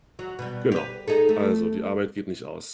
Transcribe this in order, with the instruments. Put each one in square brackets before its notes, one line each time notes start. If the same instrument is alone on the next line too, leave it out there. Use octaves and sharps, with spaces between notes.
[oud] F#3
B2 G3
G4 B4
D#4 G#4 A4
A3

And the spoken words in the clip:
Genau. Also, die Arbeit geht nicht aus.